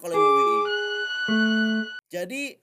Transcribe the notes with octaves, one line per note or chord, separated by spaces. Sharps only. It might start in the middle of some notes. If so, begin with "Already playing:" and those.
G#4 D6
F#6
A3